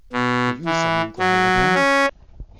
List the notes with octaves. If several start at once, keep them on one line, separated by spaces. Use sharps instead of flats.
B2
E3
F#3
C#4